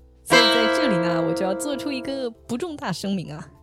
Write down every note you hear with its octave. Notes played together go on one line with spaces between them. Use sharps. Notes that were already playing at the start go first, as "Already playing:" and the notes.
A#3 E4 C5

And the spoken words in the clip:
所以在这里呢，我就要做出一个不重大声明啊。